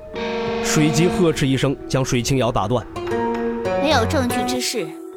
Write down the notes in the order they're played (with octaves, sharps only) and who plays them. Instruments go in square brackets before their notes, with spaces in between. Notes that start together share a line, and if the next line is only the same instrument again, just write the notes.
[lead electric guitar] A3 A#4
[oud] F4
A#3
F#3
F#2
B3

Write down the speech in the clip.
水姬呵斥一声，将水清瑶打断。没有证据之事，